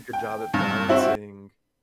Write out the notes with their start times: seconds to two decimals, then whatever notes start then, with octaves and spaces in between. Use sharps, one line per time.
0.13 G5
0.54 G2
0.89 C4 E4 F#4 C5